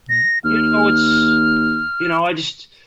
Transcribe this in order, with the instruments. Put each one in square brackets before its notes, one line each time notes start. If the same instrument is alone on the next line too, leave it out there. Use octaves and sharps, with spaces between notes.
[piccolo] A#6
[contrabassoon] D#2 [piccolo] F6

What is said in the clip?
Yeah. You know, it's you know, I just